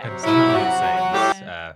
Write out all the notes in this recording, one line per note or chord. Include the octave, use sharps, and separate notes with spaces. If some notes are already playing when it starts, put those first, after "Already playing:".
Already playing: C3
F#3
F#3 E4
C3
G4
C3 F#4
F#3
F#3
F#3
A2 G4